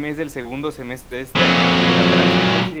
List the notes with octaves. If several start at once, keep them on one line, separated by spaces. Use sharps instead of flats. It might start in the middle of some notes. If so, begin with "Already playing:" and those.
F2 A#2 F#3